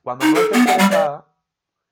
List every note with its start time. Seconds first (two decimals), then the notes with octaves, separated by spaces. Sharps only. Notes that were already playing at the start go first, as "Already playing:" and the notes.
0.21 D#4
0.35 A4
0.53 B3
0.67 F#5
0.79 G3
0.91 D5